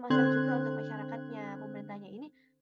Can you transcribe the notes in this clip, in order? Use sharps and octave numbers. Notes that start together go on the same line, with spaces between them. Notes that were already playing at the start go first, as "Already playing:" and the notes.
D3 C4 C5 F#6 G#6